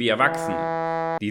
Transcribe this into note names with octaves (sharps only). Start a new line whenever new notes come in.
E3